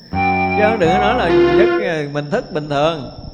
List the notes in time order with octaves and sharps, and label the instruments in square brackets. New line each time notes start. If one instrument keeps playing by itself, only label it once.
[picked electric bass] F#2 [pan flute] G5
[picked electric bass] C2 [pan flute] F#5
[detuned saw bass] F4 [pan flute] B4